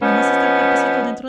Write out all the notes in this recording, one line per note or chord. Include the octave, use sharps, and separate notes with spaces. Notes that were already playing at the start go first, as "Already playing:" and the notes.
F3 B3 C#4 D#5